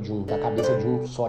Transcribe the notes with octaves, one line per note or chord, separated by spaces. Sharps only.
D3
D5
G3 C5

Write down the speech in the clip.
de um, da cabeça de um só